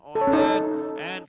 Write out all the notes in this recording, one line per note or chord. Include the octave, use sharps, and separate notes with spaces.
A4
C#5
C#4
D#4
A4